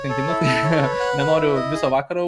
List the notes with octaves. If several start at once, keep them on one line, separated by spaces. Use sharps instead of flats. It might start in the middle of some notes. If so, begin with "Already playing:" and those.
Already playing: C#5
A4
E4
A4
C#5
B4
F#5
B4
E4
D#5
G#4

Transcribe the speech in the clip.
kankinu, tai nenoriu viso vakaro